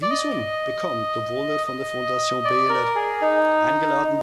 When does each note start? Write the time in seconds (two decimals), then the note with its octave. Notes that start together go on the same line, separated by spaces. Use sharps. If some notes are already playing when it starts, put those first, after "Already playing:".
0.02 D5
0.10 D#5
1.66 D#5
2.45 D5
2.69 A#4
2.95 G#4
3.22 D#4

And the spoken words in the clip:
Visum bekommt, obwohl er von der Fondation Behler eingeladen